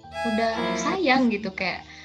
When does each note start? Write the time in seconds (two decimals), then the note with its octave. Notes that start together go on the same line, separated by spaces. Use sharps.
0.12 E5 G#5
0.52 F3 F#3 A#3 D#4 E4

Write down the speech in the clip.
udah sayang gitu kayak